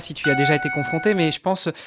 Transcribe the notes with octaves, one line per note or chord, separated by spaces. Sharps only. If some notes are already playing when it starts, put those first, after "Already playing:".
F#5 C#7